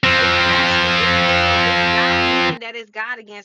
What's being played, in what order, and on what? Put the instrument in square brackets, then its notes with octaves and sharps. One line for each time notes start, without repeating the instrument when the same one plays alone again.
[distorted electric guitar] F3 C4